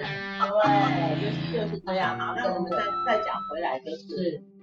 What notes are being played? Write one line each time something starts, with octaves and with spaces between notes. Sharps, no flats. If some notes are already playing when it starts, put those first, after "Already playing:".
G3
E2 C#3 D#4 F4
A#2 F#5
E6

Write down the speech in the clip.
对，就是就是这样。好，那我们再再讲回来，就是